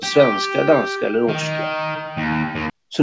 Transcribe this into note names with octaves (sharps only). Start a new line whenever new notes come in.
G4
D#3
D#2
D#2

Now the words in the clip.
svenska, danska eller norska. Så